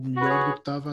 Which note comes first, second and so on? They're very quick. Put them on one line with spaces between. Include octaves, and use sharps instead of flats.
F#4 B4 C#5 G#4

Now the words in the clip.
melhor do que estava